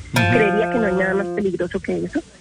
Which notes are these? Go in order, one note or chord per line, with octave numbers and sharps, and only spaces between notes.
F3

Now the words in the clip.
Creería que no hay nada más peligroso que eso,